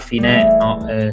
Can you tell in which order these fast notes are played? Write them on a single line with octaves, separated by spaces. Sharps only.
G3 G#4 E3 A3